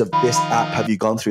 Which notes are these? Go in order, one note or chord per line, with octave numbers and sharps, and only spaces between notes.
D#3 F3 B5
B5
A#5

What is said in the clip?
of this app have you gone through?